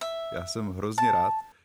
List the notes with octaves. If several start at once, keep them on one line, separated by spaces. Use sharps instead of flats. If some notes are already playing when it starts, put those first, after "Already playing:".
E5
A5